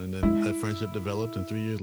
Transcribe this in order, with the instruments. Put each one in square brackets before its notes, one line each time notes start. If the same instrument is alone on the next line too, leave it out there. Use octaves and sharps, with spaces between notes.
[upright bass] G#3 [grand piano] E4